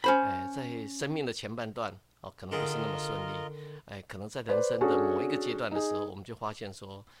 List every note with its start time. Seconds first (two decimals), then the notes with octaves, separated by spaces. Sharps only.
0.04 C#4 C5 B5
2.51 D3 D#3 F4 G#4 A#4 D#5
4.49 B4 C5 D5
4.81 C#4 D4 F#4 G#4 A4
5.71 D#4 G#4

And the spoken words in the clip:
呃，在生命的前半段哦，可能不是那么顺利。哎，可能在人生的某一个阶段的时候，我们就发现说，